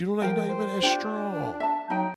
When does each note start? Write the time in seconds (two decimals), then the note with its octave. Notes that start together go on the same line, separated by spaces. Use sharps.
0.22 F3 A#4 G5
0.49 C5
0.83 D4 F4 G4
1.60 E5 A5
1.90 F#3 D#4 G5